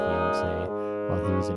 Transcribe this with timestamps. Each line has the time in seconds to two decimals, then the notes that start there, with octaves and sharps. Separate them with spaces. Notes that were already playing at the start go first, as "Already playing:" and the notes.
Already playing: F#2 C#3 G#3
0.08 D#4
0.66 G#2 G#3
1.21 C#4